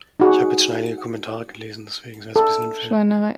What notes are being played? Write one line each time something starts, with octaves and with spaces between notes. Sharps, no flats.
D#4 F#4 G#4
A4